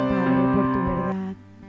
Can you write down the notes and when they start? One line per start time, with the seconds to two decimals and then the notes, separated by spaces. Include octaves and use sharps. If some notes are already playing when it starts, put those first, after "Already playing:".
Already playing: C3 G3 B3 C5 D5
0.26 C3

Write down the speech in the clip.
Padre por tu verdad